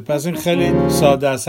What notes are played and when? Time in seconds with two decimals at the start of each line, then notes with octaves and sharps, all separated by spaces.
0.11 D#4
0.32 D#4
0.53 D#2 C#3 F3 C#4
0.74 C#4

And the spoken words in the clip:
پس این خیلی ساده است.